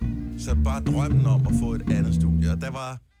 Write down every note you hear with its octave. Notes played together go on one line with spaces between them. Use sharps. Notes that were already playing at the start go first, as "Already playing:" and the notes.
A#1 D#3
D2
D3
C3 D#3
E1 A#3
D#2 E3